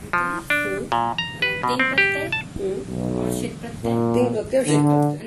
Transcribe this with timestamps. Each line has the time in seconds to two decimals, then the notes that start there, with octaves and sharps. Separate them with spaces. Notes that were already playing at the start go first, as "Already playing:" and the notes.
0.13 F3
0.50 D4
0.92 A#2
1.18 A#5
1.42 B4
1.63 B2
1.79 C4
1.98 G4
2.32 A5
2.89 B1
3.83 A#2
4.67 D3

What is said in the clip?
होते हैं। हम्म, तिंग प्रत्यय हम्म। और शित प्रत्यय। तीन प्रत्यय और शीत प्रत्यय।